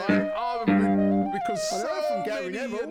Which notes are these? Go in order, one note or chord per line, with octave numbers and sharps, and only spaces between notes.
G2 D#5
F5
G2 F5
F5
D#5
F5
G5
F5
D#5
F5
D#5
F5